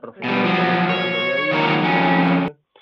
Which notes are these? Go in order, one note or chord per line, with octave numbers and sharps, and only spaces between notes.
B2 G3
F3 F#3
C#5
D#3 F#3 G#3 A#3 F4 A#5
F2 C#4